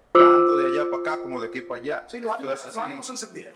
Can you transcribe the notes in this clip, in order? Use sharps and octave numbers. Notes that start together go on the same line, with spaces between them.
F4 C5 D6 E6